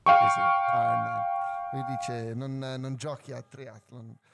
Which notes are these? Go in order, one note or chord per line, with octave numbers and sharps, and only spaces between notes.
F5 G5 C#6